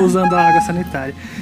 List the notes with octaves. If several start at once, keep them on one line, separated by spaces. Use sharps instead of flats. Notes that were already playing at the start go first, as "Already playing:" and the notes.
E6
G#5
E6
G#5